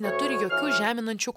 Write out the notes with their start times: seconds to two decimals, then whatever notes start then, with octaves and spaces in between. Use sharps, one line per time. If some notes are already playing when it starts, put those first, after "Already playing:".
0.04 D2 C#5
0.50 D2 E3 C#4 C#5 F5 F6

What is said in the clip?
neturi jokių žeminančių